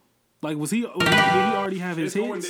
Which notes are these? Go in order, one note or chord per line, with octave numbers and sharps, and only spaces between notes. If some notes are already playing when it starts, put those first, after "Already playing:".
A#4
G4
B4
G4